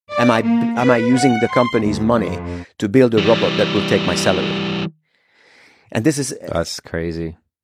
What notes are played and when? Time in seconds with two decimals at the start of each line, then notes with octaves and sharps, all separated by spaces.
0.13 D5
0.44 A#3
0.79 B4
1.18 F#5
1.50 C6
1.81 D2
2.16 F2
3.18 E3 G3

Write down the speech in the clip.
Am I am I using the company's money to build a robot that will take my salary? And this is That's crazy.